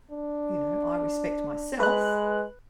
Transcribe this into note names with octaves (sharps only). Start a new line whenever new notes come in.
D4
G#3 B4 F#6